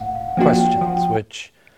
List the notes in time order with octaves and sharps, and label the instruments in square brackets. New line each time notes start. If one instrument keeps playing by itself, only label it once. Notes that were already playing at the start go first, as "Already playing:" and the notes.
Already playing: [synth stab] A2 [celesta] F5 F#5
[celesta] F5
F#5
[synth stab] F3 A#3 D4 F#4 [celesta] G5
[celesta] G5
[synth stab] F3 [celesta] F#5
[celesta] G5